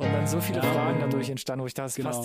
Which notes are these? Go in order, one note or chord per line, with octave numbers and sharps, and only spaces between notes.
G#2 F3 A#4 F#5
B2 A#3 C#4 G#4 C5